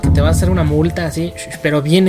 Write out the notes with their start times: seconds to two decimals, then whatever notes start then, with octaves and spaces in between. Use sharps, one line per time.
0.04 F#1 D#2 C#3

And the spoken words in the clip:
Que te va a hacer una multa así, pero bien